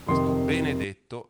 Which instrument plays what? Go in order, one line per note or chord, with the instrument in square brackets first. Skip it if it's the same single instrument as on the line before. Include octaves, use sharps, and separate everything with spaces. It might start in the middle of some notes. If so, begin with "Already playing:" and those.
[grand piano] F2 C3 D#3 C6